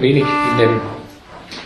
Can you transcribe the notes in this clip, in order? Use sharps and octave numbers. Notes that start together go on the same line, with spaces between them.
D4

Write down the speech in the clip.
wenig in den,